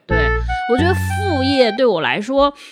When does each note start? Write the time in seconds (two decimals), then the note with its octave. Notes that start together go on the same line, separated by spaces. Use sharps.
0.11 A#1 A4
0.49 F#5
0.79 F#2 A5
1.10 G5